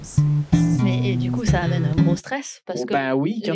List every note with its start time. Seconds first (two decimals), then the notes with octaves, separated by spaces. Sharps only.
0.17 D3
0.52 D#1 E3 D4
0.78 B2
1.47 C#2 D3 F3
1.62 C3 E3
1.98 D#3 F3 G3 C#4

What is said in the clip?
c'est- Mais et du coup, ça amène un gros stress parce Oh, que ben oui, quand